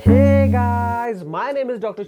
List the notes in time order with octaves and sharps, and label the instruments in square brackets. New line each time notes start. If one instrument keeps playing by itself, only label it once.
[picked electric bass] F#2 G#3 B3 C#4